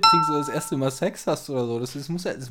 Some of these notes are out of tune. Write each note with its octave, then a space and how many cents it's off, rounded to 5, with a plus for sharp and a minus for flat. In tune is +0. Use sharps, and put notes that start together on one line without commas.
A5 +25 E6 +30